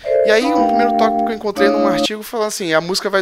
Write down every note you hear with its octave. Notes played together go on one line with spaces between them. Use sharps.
A4 A#4 C5 D5 E5
D#4 E4 B4 F5 G5 B5
A3 D4 G4 A#4 F5 G5
A3 D4 E4 C#5 F5 D#6